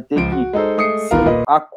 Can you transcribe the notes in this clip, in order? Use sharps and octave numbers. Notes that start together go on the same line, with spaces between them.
C#2 F3 D7
F#4
G#3 D#4 A4 C5
G#3 A3 D#6 C7 C#7
D#1 B3 F4 A#4 F5
A#2 B4 D#5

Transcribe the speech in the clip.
ter que se, a,